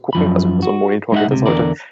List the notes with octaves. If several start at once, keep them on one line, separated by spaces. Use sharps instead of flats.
F#2 F3 B5
F#4
G#3 D#4 A#4 E5 F#5
C#2 C3
E2 D3 A#4 D5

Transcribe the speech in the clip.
gucken. Also über so einen Monitor geht das heute.